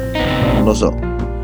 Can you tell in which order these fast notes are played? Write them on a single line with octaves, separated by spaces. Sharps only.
D#4 B3 C3 C4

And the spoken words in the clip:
Non lo so.